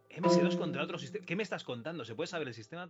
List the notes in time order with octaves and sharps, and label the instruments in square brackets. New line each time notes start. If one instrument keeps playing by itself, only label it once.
[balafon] F3 F#3 E4 F4 C5 B5